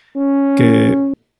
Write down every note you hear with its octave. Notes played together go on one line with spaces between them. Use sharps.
C#4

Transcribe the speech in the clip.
que